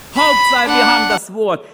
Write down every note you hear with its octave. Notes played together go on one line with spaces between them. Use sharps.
B5
D4 F#5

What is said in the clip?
Hauptsache, wir haben das Wort.